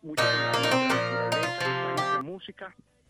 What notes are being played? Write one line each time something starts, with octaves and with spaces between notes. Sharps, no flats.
A#2 F3 D#4
A#3
D#4
C4
A#2 F3 A#4
D#4
F4
C3 F3
G4